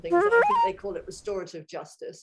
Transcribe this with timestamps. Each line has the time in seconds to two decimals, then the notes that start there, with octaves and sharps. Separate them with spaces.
0.11 F4
0.21 G#4
0.31 A#4
0.43 G#5
0.51 C6
0.55 A#5